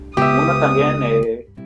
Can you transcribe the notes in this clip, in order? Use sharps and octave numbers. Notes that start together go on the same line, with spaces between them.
C#2 B3 G4 E5 D#6